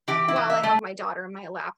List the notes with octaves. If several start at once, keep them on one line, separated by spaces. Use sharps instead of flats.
E3 G4
E4
E3
E5
A3